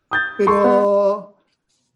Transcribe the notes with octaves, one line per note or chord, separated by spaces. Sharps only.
D#6 G6 A6
A4 C6 C#6
B3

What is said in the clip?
Pero